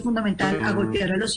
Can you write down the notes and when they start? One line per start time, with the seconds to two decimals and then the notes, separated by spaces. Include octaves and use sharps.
0.43 D3
0.52 D#3
0.60 A2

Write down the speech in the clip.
fundamental a golpear a los